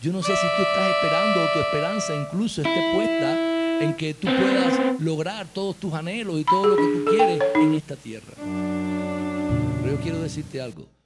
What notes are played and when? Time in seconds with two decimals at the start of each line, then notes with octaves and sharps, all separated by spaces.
0.22 D5 E5
2.65 E4
4.27 B3 C4
6.48 B5
6.64 G#4
6.78 D4
7.07 A4
7.19 G5
7.41 C#5
7.55 D#4
8.39 F#2 D4
9.49 E2 A#2 C#3